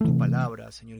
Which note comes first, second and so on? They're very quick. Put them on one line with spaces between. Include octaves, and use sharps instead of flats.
A3 E3 C3